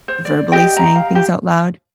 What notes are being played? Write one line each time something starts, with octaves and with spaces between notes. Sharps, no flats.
C5
D5
G4 D#5 G5
A#5
F5
G4